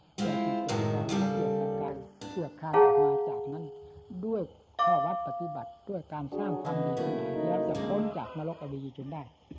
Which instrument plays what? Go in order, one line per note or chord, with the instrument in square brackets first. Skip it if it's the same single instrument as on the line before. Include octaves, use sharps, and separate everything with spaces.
[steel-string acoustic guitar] G#3 C4 E4 F4
F#2 A2 C3 D#3 F#3 G#3
D#2 C#3 G3 A4
D4
[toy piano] G#4 C#5 F5 F#5 A5 A#5
[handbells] F5 D6
[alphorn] F#3 [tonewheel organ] D4 F#4 G#4
[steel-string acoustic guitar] D3 E3 [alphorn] B3 [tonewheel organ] D#5
[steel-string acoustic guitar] C#3 A3 E4 [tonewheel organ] F#3 A#3
[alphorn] D#4
[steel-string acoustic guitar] D3 A#3 D#5 [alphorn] G#3